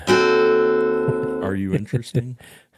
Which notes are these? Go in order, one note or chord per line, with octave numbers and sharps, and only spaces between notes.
D#2 C4 F#4 A4